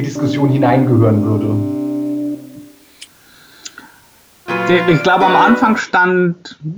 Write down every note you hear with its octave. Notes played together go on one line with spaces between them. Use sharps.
C3 D4
A#2 F#3 F4 B4
D5
D4 F#4 B4 D#5